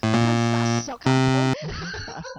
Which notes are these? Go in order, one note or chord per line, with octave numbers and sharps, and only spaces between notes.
A2
A#2
C3